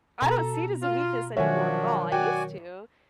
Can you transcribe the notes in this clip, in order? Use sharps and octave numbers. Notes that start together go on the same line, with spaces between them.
B2 A4 A#5
F4
D#3 F3 F#3 D4 F#4 C#5 E5 G#5
F#4 D5 G5 G#5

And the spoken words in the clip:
I don't see it as a weakness anymore at all. I used to.